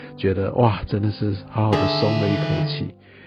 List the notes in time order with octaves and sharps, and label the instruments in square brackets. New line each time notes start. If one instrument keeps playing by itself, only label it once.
[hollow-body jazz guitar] D3 G#4 [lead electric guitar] D#3 E5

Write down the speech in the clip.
觉得哇，真的是好好的松了一口气。